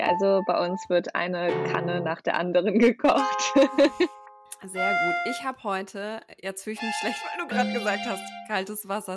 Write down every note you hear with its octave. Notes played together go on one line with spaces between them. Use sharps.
A5
C#3 E3 F3 F#4 A4
G#4 C5
F5
F5 G#5 A5
G#3 C5 F5 G5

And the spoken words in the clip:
Also bei uns wird eine Kanne nach der anderen gekocht. Sehr gut. Ich habe heute, jetzt fühle ich mich schlecht, weil du gerade gesagt hast, kaltes Wasser